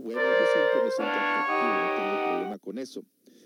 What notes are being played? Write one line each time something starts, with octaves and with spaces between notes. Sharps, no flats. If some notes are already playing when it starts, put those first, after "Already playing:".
A#4 C5 D5
B3 D4 C#5 F5
D#4 G4 F#5